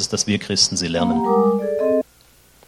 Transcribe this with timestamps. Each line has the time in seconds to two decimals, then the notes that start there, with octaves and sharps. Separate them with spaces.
0.96 A#3 B3 F5
1.09 G4 F#5 A#5
1.24 G3 G#3 A#4 G#5 D6 D#6
1.59 G#4 A4 D5
1.79 C4 G#4 A4 D#5